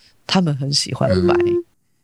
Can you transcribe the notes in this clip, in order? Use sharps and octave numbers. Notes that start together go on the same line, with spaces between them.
E5
C#5
F#4
F4